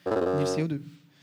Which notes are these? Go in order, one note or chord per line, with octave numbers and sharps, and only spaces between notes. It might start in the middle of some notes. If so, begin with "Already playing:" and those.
F#2
A2
F#2
F2
F#2